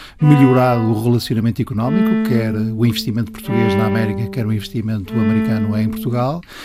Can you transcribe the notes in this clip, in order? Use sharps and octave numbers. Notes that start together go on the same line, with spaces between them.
B3
A3
G3
A3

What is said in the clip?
melhorado o relacionamento económico, quer o investimento português na América, quer o investimento americano em Portugal,